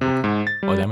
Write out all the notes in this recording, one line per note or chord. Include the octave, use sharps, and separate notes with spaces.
C3
G#2
A6
G3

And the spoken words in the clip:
بکنه. آدم